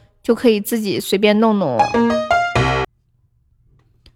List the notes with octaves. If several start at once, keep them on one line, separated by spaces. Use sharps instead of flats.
G#5
A#3
D#5
F5
C2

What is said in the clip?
就可以自己随便弄弄？